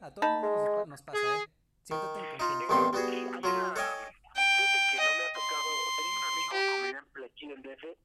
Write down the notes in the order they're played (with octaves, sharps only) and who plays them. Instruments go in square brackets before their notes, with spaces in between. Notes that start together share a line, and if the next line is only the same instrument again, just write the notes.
[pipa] D#4 A5 B5
[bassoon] G#3
[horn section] G#4
[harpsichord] D#3
D#4 F4
A1 G2 D#3 B3 C4 C6
G3 B3 F#4 G#4
F#3 F4 A#5
A4 C#5 D#5 G5 G#5
[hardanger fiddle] G5
D#5
C6
G4